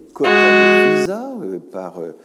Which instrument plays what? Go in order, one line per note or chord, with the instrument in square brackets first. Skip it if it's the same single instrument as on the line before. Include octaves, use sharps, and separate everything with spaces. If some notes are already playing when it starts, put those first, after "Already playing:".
[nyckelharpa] G#3 F#4